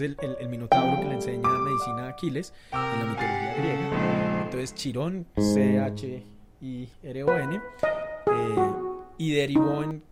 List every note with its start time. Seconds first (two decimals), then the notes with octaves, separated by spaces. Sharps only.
0.19 C#5 D5
0.72 C#3 F3 C4 G5
0.98 G3 A3
1.44 D6
1.80 D5 F#5
2.72 C3 A#4 G5 D6 E6
3.17 G4 F#5 G#5 A6 C7
3.52 C#3 A4
3.92 A#1 G#3 C4 D#4
5.37 G#2
7.28 B4
7.83 D#5
8.27 G#4
8.57 F#4
9.56 D#4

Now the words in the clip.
el, el- el minotauro que le enseña medicina a Aquiles en la mitología griega. Entonces, Chirón, C-H-I-R-O-N, eh, y derivó en